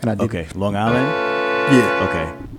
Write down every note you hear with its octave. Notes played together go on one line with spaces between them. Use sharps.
A3 C#4 F4 A4 B4